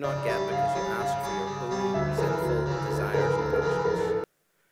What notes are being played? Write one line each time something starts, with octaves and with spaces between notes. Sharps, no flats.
C#3 D5
G3 C#4 E5
C#3 F5
G3 C#4
C#3 F5
G3 C#4
C#3
G3 C#4
D2 E5
C#3 E3 A#4
D2
C#3 E3
D2 A4
C#3 E3 A#4
D2 A4
A#4
C#3 E3
E2 A#4
A4